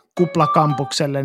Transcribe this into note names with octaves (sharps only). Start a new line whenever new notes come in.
C#5
D6
G5